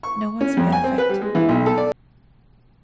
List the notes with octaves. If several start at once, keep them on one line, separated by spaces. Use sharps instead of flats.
C#6
C#4
F2
G#5
C4
B4
G3
G#3
E3
B1
A4
D5